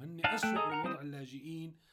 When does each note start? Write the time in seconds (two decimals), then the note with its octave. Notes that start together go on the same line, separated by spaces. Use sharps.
0.24 D#4 F5 F#5 A5
0.43 A3 A4 G5 F#6
0.56 G#4 A4 D#5 A#5 D#6
0.70 A#4 F#5 A#5
0.84 G3 C4 E4 C5 D#6